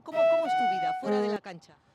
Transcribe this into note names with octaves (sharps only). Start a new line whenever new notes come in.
E5
F#5
G#3